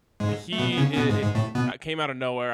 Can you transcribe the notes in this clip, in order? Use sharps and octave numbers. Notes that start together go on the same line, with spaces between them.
G#2 G#3
A3
B2 B3
B3
C#3 C#4
C#4
B2 B3
G#2 G#3
G#2 G#3
A2 A3
B2 B3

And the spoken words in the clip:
he i i came out of nowhere.